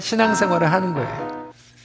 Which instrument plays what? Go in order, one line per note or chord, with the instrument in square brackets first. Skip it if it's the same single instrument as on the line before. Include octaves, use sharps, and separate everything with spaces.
[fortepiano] F#2 C3 [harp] A#5 E6 G6
[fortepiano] A#2 D4 D#4
G#1 C#2
B3 D#4 F4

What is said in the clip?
신앙생활을 하는 거예요.